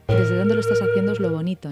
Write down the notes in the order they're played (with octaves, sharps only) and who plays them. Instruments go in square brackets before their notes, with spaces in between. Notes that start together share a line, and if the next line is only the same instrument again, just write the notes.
[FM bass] A2 [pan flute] A#4